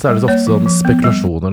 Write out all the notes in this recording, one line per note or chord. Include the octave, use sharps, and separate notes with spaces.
G3
A#3 C#5
F3
F3
B3
G3